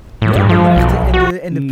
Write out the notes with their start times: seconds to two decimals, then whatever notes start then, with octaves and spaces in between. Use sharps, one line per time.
0.22 A2
0.36 G2
0.49 F3
0.76 B1
1.14 F#4